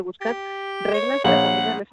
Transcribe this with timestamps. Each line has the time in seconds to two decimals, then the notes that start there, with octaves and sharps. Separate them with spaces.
0.21 G4
0.94 C#5
1.24 A#1 C#5 F#5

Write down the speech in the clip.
buscar reglas y las familias les